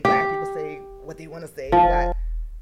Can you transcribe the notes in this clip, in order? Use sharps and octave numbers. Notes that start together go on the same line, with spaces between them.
G4
F3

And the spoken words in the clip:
Black people say what they want to say. You got